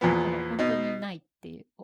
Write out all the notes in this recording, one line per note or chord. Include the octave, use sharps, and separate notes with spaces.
E2 A#2 F3 B3
B2 D#4